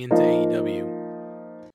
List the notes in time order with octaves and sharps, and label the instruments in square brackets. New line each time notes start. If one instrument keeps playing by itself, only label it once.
[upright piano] F3 A#3 D#4